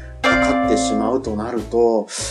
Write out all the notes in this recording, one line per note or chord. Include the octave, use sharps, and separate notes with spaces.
C4 D5 F5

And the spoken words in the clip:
かかってしまうとなると、